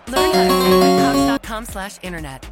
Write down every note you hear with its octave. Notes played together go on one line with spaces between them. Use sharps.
D#4 F#4
F#3 F5
C4 C#5
C5
F#3
C#5
C#4 F5
C#3
C#4